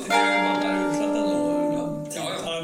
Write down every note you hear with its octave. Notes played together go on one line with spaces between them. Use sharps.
D4 G#4 A#4 F5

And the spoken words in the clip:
Jeg vil bare, jeg nå Ja, ja.